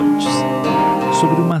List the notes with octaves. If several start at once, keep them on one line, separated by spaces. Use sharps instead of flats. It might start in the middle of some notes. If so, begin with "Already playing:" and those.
Already playing: D#3 G#3 D4
C3
D#3 G3 A#3
C3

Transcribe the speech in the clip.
antes, sobre uma